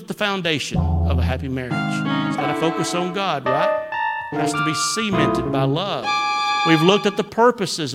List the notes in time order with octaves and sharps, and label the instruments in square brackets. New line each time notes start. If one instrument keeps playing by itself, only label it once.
[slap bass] E2 D3 F3
[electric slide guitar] G#2 C3 D#3 [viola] F5
[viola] C#4 D#4
[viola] D3 E4 [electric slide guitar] F#5
[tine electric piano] D5 D#5 A5
A5 A#5
D3 D#3 F5
D6 F6
B1 A3 E4 F4 C6 D#6
C#3
[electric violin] G#5 D6